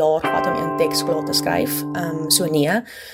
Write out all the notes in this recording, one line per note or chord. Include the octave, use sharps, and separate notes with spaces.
D3 G4 C5 E5 G5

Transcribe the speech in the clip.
jaar vat om 'n teks klaar te skryf. Ehm um, so nee.